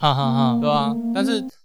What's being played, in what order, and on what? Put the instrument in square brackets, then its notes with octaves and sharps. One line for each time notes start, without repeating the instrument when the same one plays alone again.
[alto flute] A#3
A3
A#3
C4